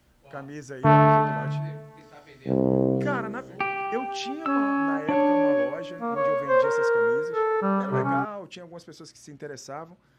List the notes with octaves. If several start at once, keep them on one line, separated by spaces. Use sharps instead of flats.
D3 A3
C2
G4
C#4 E6
D4 C#5
A#3
C#5
C5
A#4
A4
G3
C3
C#4